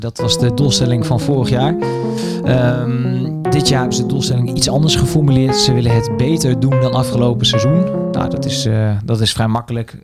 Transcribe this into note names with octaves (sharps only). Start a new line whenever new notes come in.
E3 B4
B3
G3
E4
D#3
C#4
G#3
F4
C3 A#4
A3
F3
C#4
D#3
A#3
F#3
D#3
F3 F#4
B3
G#3
F3
B2
C4
G3
F4
E3
C4
G#3 G#4
E3
C#3 A#4
A3
E3
C4
B2 C5
B3
G#3
B2
C#3 C#5
G#3
F3
C4
C#3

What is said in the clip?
Dat was de doelstelling van vorig jaar. Um, dit jaar hebben ze de doelstelling iets anders geformuleerd. Ze willen het beter doen dan afgelopen seizoen. Nou, dat is, uh, dat is vrij makkelijk.